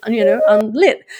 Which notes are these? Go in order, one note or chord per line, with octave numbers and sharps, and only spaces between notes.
C#5
D#5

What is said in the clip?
you know unlit.